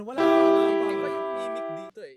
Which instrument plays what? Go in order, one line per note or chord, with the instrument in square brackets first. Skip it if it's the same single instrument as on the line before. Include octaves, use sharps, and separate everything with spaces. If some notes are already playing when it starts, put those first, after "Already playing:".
[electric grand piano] E4 G4